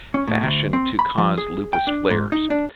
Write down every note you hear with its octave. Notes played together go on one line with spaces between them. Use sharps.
C#4
A2
D2
C4
B5
F3
G#4
G5
D4
G#2
D#4
D4